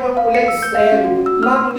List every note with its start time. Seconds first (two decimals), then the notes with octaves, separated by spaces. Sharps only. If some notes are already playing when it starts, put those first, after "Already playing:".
0.17 F5
0.35 C#7
0.48 E6
0.63 G6
0.75 F5
0.92 C#4
1.04 F#4
1.26 E6
1.43 F6
1.56 C6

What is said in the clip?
é uma mulher estéril. Lá no